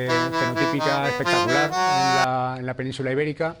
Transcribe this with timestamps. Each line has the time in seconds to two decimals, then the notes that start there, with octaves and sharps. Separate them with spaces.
0.09 E3 E4
0.31 E3 E4
0.55 E3 E4
0.78 D#3 D#4
1.01 B3
1.25 F3 F4
1.48 E3 E4
1.72 F#3 F#4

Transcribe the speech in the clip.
fenotípica espectacular en la, en la, península ibérica.